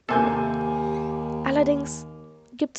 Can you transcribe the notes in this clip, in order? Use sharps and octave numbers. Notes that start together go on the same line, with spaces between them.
D#2 C3 A#3 G4 A4 G#5 G6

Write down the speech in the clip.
Kühe. Allerdings gibt